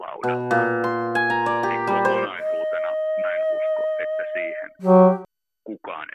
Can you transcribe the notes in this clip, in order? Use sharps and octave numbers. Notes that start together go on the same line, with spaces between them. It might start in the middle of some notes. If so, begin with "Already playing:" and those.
B2
A#2
C6
G#5
A#5
D5
G4
G3
C5
D#5
F#3 G4